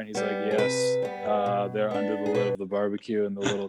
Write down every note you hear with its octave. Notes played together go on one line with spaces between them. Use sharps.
G3 B3
G#4
C3 B4
G3 B3
B2
B3 D4
G#4
B2 B4